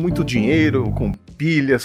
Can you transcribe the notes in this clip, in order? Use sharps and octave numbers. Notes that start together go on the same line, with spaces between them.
A1 D3 A3 D4
G3 C4
G2 A#2
G1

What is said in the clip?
muito dinheiro com pilhas,